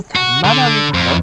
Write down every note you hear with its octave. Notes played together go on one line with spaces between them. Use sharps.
F#4
D3
F2